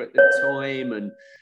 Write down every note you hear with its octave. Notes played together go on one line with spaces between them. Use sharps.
C#5